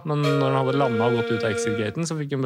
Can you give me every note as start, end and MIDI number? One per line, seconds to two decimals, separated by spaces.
0.24 1.82 70
0.24 0.56 75
0.73 1.92 58